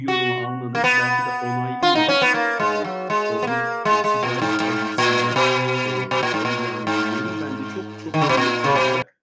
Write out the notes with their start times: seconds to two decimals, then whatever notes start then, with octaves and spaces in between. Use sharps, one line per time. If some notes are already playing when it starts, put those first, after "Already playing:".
0.08 F#4
0.75 A#3
0.84 B3
1.83 F4
1.95 D#4
2.08 C#4
2.22 B3
2.34 A#3
2.60 G#3
2.84 F#3
3.10 G#3
3.43 B3
3.47 A#3
3.85 G#3
4.04 G#3
4.23 A#2
4.42 G#2
4.60 G#2
4.98 A#2
5.36 B2
6.11 B2
6.23 A#2
6.34 G#2
6.45 A#2
6.87 G#2
8.14 D#3
8.22 C#3
8.29 B2
8.37 A#2
8.64 C#3
8.76 B2